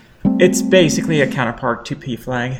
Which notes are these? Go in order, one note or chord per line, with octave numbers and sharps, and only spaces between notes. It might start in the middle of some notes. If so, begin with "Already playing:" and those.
G3 A3 C4